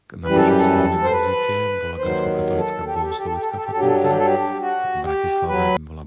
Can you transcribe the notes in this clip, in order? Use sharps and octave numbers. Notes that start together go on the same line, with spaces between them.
F#2 E3 G3 B4
A4
G4
A4
C5
B4
D#2 D#3 F#3 C5
A4
G4
A4
G4
A4
G4
A4
G4
A4
G4
A4
G4
G2 F#3 A4
G4
A4
G4
A4
G4
A4
G4
F#4
G4
F#3 B4